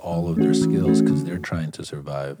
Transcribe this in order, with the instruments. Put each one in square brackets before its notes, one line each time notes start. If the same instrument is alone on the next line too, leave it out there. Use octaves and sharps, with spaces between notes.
[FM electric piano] E3
A3 C#4 F#4
E3
A3 C#4 F#4
D3